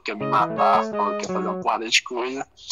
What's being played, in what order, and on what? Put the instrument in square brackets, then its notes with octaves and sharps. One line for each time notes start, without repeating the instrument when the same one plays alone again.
[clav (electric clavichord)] C#3 [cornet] D#5
[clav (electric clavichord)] E3
A3
[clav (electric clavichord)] G#3 [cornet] C#5
[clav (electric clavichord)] A3
[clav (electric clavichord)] G#3 [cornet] D#5
[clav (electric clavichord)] F#3 [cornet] C#5